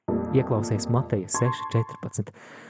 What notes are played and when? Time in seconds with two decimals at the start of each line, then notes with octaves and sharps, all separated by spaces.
0.08 F2 A#2 G3 A3
1.34 A5 C6 C#6 G#6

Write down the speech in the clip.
Ieklausies Mateja 6.14.